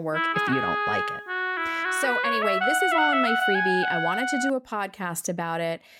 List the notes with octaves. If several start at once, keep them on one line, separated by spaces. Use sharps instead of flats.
E4
G#4
F#4
G#4
F#4
E4
F#4
B4
C#5
E5
F#5
F#5
E5
F#5
E5
F#5
F#5
G#5
F#5